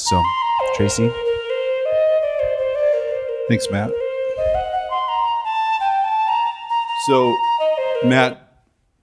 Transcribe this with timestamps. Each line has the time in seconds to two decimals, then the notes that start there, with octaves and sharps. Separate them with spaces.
0.06 A#5
0.24 C6
0.42 A#5
0.60 C5
0.78 A#4
1.01 A#4
1.25 A#4
1.50 C5
1.85 D#5
2.22 D5
2.39 C5
2.58 C5
2.75 D5
2.93 A#4
3.11 C5
3.29 A#4
3.47 C5
3.65 A#4
3.91 A#4
4.01 C5
4.37 D#5
4.55 F#5
4.72 F#5
4.90 C6
5.09 A#5
5.44 A5
5.80 G5
6.04 A5
6.28 A#5
6.70 A#5
6.88 A#5
7.06 A#5
7.24 A#5
7.42 A#5
7.60 D#5
7.78 C5
7.95 A#4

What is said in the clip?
So, Tracy. Thanks, Matt. So, Matt